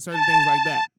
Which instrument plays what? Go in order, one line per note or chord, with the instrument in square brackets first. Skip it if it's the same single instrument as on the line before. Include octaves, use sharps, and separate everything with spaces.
[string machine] A5